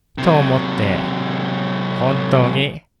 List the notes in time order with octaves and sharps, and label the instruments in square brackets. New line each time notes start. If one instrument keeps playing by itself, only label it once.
[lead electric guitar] C3 F#3